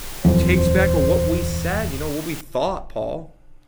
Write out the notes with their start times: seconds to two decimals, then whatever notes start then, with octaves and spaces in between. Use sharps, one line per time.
0.25 D#1 F2 E3 F#3 C4 C5